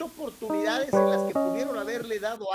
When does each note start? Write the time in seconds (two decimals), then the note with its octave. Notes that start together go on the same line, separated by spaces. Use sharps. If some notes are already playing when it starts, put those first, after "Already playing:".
0.50 D#4
0.93 G3 B4 C#5
1.35 C#4 D#5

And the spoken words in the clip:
oportunidades en las que pudieron haberle dado